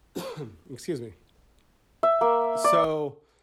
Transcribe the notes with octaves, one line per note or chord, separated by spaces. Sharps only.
E5
A#3
D5